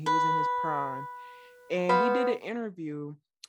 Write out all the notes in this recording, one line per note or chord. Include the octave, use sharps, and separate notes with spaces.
B4
B3 C5 F5 B5